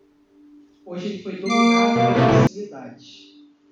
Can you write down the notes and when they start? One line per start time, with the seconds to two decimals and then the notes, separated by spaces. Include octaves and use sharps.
1.46 A#3 D6 C7
1.95 B2
2.15 A2 C3 A3
2.28 G1 E3